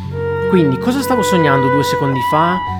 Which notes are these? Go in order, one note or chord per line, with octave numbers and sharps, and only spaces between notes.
A#4
B4
B5